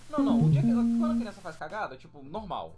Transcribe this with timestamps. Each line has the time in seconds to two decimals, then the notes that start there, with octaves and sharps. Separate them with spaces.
0.18 C#4
0.29 A#3
0.41 D#3
0.52 C#3
0.63 A#3